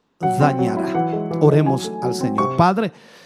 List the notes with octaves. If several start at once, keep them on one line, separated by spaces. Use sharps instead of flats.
F#3 F#5
C4
F#3
E4
E3 F#5
G#3
E3
D#4
F#3 G#5
A3
F#3
C4
C3 C#6